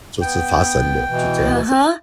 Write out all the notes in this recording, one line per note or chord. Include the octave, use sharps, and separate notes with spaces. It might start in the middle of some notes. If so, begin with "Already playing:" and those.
B3 G5
B2 E3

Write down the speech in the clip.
就是发生的，就这样子。Uh huh.